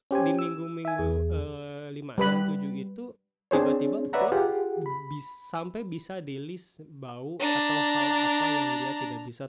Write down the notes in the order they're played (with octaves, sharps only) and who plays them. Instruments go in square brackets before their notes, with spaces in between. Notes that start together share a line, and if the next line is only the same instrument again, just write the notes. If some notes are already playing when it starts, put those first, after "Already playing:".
[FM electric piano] C#4 G4 C5 G#5
E6
E5 G#5
E2 G#4
[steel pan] G3 B4 B5
[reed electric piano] C4 D4 G#4 C5 C#5
B4 C#5 D5 E5 F#5 A#5
F4 G4 G#4 F#5
B5
[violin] D4 A#5